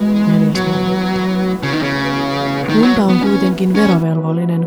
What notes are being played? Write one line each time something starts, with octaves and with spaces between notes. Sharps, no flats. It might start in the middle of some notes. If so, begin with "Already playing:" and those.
Already playing: G#3
F#3
C#3
D#3
C#3
D#3
F#3
B3
C#4
C#4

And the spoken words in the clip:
neljäs momentti. Kunta on kuitenkin verovelvollinen